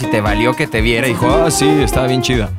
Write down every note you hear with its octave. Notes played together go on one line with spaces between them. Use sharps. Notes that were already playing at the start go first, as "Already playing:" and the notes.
D#4
D#4
C#4
F3
D#4
G4
G4
G4
G#4
F4